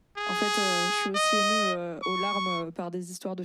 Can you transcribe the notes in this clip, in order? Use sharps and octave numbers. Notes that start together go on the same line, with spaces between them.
G#4
D#5
C#6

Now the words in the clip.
en fait, euh, je suis aussi émue euh, aux larmes euh, par des histoires de